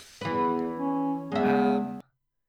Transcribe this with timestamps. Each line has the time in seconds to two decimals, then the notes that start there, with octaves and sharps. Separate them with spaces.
0.21 E2 E3 B4
0.77 C#4
1.32 E2 G#3 E5